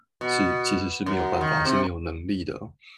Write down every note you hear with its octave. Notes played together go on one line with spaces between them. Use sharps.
B2
F#2
D#3
C3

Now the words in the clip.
是其实是没有办法，是没有能力的。